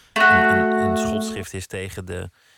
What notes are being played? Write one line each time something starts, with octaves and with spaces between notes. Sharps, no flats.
A3 F#4